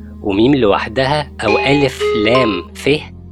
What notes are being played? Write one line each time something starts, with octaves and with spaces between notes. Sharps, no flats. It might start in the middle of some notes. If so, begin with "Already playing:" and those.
G4 G#5
G#4
C6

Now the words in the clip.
وميم لوحدها أو ألف لام ف